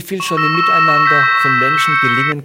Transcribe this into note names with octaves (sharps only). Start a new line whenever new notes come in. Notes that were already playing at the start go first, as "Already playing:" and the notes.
C#6
E6 A#6 E7
C#6
E6 A#6 E7
C#6
G6 B6
C#6
G6 B6
G6
C#7 G7
G6
C#7 G7